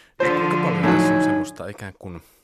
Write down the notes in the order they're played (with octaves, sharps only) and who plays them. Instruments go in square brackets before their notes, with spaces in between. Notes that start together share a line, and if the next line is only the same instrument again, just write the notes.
[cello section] D3 F3 [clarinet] F4 [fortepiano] C5
[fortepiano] A2 F#3 [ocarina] D#4 [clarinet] G#5